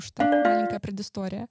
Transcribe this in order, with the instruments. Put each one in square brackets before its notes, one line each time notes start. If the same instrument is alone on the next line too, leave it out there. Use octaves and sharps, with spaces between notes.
[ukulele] D4 [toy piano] F5
[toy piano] D5
[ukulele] F4 [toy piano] F5